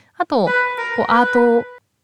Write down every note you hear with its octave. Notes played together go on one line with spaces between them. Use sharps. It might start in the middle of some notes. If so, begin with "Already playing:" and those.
B4
A#4
B4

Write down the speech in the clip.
あとこうアート